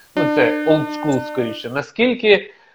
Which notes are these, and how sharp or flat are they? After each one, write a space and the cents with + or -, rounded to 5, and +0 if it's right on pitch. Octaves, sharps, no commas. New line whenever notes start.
D4 +35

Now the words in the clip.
Ну, це school скоріше. Наскільки